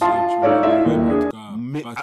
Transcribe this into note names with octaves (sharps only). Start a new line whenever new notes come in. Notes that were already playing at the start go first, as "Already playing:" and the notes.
F4 F5 A5 C6
D#4 A4 C#5 D5 F5
E4 F4 E5
D#2
D4 G#4